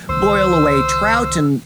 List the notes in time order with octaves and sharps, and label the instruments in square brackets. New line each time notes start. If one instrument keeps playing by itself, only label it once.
[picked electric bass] C#2 D#3 [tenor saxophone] C5 [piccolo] E6